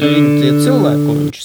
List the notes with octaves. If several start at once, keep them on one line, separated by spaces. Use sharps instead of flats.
D3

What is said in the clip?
ir viņa tie cilvēki, ko viņš